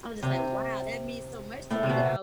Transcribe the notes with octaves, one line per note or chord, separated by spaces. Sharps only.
C3
A2
C3
B2